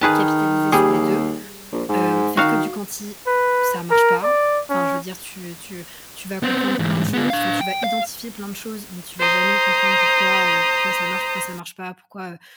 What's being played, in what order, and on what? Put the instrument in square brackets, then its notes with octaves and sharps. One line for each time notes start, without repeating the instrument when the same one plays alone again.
[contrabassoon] D#3 [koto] G#4 B4 A5
[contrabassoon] D#2 [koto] G3 G#4
[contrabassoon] A#1
G#2
[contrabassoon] D#3 [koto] F#4 F5
[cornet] B4
A#4
D5
C#4
[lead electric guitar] B3 C4
G#2 E3
B3 F4
D4 F5
G5
F5
[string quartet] C5 A#5 D#6